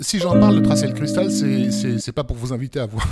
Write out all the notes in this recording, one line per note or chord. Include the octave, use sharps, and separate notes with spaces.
C5
A#2 G#3 C4 D#4 D5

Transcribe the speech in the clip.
Si j'en parle de Tracer le cristal, c'est c'est pas pour vous inviter à voir,